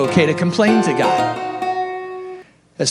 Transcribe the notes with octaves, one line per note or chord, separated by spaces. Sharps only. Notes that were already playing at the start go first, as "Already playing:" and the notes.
G#2 F3
F4 G4 A4 D5 F#5
D3 D#4 F#4 C5 A#5
A#2 D#4 F5
F#4
F#4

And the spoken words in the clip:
okay to complain to God. As